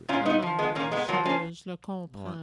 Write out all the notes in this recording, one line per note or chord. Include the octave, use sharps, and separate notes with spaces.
A#2 C#4 F4
B3 D#4
F3
G#3 B3
A#2 A#3 C#4
G#3 B3
F3 F#3 A#3
A#3 C#4